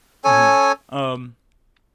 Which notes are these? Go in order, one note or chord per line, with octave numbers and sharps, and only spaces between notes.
C#4 A4 C#5 G#5